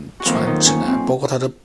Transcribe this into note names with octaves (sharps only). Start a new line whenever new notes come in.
F#4
F2 D#3 F3 F#3 A#3 F4
D#3 D#4
C#4
C4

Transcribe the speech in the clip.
船指南，包括它的